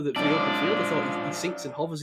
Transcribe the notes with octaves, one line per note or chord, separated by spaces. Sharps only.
F#2 F3 G#3 D4 D#4 D5 A5